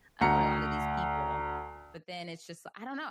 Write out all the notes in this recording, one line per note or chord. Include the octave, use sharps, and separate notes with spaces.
D2 A#5 C#7